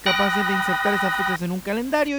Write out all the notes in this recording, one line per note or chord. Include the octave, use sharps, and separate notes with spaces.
G5 B5 D#6 F#6 A#6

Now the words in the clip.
capaces de insertar esas fechas en un calendario